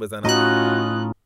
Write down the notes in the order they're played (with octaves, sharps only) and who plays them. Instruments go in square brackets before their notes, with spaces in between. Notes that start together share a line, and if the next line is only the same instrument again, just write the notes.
[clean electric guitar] A2 D#4 [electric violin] C#4 F4 [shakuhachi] F#4 [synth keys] D#5 F#6